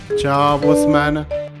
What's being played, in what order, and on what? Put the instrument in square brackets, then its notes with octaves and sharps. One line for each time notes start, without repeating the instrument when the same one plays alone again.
[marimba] G#4
[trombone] D4 [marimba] B4
[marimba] D5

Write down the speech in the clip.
Tchau, boa semana.